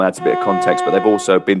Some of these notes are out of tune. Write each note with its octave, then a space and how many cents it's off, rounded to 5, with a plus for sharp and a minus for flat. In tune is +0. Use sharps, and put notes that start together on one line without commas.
F#4 -35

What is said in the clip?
adds a bit of context. But they've also been